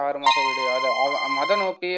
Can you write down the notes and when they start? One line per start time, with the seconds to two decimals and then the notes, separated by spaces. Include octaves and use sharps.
0.26 A#5 C6 D#7